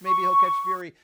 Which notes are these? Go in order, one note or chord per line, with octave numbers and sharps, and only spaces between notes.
C#6